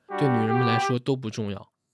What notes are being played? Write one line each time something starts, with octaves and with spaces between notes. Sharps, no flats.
G3 D4 F#4 G4
B3 F#4 G4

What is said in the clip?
对女人们来说都不重要。